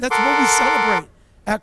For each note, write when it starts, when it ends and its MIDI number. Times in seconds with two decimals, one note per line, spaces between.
0.11 0.98 69
0.11 0.98 70
0.11 0.98 78
0.11 0.98 84
0.11 0.98 86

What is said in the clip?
that's what we celebrate at